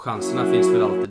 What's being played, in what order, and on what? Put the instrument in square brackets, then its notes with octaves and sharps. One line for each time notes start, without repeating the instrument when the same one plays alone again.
[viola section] F#3 A#3 C#4 E4